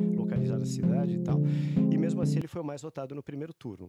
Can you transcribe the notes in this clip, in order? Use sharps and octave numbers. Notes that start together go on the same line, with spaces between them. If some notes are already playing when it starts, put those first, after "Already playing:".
Already playing: F3 G#3
C3
F3 G#3
D3
F3 G#3 C4
D3